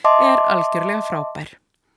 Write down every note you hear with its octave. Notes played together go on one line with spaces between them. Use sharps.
D#5 E5 A5 C6 D6